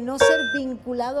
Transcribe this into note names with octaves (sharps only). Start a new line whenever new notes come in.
A#4 C#5 G6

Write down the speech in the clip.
no ser vinculado